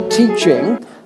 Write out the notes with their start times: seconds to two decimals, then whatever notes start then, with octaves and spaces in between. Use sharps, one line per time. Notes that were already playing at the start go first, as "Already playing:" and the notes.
Already playing: F#3 A3
0.10 A4
0.29 G#4
0.41 E4
0.55 C#4